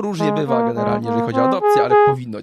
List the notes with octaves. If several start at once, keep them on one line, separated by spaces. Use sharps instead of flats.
G#3
A#3
G#3
A#3
C4
G#4
G#4